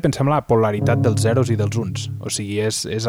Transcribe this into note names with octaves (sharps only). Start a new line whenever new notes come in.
G#2 C#3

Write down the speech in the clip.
pensar en la polaritat dels zeros i dels uns. O sigui, és, és